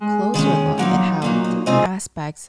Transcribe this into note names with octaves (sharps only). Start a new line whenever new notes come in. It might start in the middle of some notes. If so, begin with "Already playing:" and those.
Already playing: G#3
D#3 G#3 C#4
A#2 F#3 A#3 D#4 F#5
A#2 F#3 A#3 D#4
D#5
C3 F3 G#3 C4 D#4 D#5